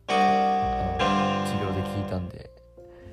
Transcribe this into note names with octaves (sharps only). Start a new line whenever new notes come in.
C2 D4 F#4 F#5 D6 D#6
G2 D3 F3 C4 D4 F4